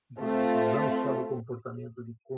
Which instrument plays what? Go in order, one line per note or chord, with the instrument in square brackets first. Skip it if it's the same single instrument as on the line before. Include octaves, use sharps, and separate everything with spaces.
[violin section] A3 C4 F4